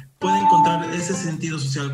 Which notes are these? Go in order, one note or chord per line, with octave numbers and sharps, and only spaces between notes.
D4
D4
E5
E4
C5
C4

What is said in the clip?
puede encontrar ese sentido social.